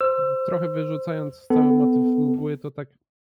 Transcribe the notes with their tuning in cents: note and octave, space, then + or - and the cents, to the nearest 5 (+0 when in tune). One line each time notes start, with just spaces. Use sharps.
C5 +0 E6 +25
B3 +25 A4 +0